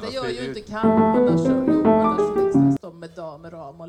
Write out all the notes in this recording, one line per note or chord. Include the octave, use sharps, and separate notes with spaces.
A3
A3
B3
E3
C4
D#4
A3
D6
G#4
G4
C#3